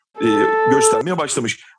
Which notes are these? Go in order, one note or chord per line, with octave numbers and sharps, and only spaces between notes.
A4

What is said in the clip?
e, göstermeye başlamış.